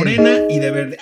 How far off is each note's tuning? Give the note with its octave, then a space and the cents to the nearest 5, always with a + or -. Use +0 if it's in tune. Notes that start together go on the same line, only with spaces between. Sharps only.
D#4 +0 G#4 +0 D#5 +5